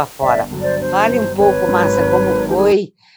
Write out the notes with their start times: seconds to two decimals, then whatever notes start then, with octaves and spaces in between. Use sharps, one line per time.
0.21 G1 D5 E5
0.51 G2 D3 F#3
0.61 C5 D5
0.80 G1 C5
1.09 G2 D3 F#3
1.38 G#1 B4 C#5
1.68 G#2 D#3 F#3
1.97 G#1
2.27 G#2 D#3 F#3
2.49 G4
2.56 G#4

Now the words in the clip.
afora. Fale um pouco, Márcia, como foi,